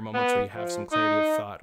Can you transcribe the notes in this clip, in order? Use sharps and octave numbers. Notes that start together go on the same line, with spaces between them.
B3
F3
D#4